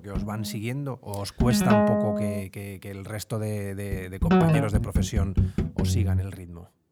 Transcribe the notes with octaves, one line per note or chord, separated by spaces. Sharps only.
G#3
A#3
G#3
F#3
G#3
F#3
E3
F#3
E3
D#3
C#3
A#2
F#2
E2
F#2
E2
F#2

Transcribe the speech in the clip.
que os van siguiendo? ¿O os cuesta un poco que, el resto de, compañeros de profesión os sigan el ritmo?